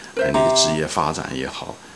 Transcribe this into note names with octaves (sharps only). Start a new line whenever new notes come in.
A#4 C5 E5
C3 A#5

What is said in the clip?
呃，你的职业发展也好。